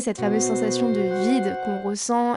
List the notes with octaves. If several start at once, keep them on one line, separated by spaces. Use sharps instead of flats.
B2 F#4 C5
F#5